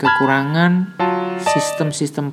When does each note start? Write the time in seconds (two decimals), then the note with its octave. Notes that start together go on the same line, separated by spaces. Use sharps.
0.05 A5 B5 F6 G#6
0.99 F#3 F4 A5
1.46 D5 D#5 A5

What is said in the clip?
kekurangan sistem-sistem